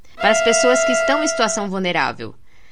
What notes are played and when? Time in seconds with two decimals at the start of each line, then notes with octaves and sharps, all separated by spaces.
0.19 E5 F5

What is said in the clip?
para as pessoas que estão em situação vulnerável.